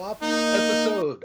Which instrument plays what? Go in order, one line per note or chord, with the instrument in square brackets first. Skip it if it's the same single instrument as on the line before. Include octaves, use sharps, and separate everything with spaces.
[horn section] A#3 D#4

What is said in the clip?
op- episode.